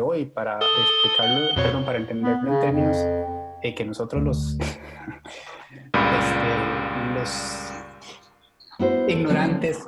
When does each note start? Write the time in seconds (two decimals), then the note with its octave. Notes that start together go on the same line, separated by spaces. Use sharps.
0.61 A4 D#6 G7
1.23 F#5
1.56 F2 B2 C#5
2.22 B3
2.43 C#3
2.72 F2
4.16 D2
5.94 C#2 G2 A#2 B5
8.79 B3 E4 F#4 C5
9.10 A4 C#5
9.29 D3 F3 F#3 A#3 C4 C#4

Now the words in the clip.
hoy para explicarlo, perdón, para entenderlo en términos eh, que nosotros los este, los ignorantes